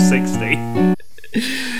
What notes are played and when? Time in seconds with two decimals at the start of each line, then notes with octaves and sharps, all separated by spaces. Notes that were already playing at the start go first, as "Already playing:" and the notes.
Already playing: F#3 D4 F#4
0.34 A#2
0.75 F#3 D4 F#4